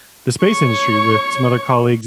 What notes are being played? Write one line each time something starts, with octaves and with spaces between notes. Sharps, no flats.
C#5 C#6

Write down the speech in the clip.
the space industry with some other colleagues